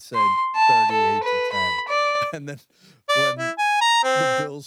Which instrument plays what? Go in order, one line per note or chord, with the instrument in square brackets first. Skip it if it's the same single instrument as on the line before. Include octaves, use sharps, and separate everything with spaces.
[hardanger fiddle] C6
A5
A4
B4
B5
D5
[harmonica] D5
E4
G#5
A#5
C4